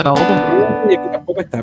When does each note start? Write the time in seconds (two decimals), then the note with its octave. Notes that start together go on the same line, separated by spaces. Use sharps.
0.16 B3 D4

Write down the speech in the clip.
acabó, po. Uy, aquí tampoco está.